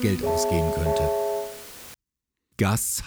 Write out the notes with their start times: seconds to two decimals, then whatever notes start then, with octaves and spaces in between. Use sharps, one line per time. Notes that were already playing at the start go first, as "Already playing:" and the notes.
Already playing: B3
0.23 G#4 C#5 E5 A5
0.85 G#4 C#5 E5 A5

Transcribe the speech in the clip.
Geld ausgehen könnte. Gass